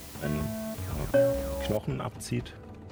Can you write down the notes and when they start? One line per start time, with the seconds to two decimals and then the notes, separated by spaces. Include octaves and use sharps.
0.25 A3
0.78 F#2
0.96 F#1
1.14 B2 C#4 C#5
1.34 C2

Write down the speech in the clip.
einen, äh, einen Knochen abzieht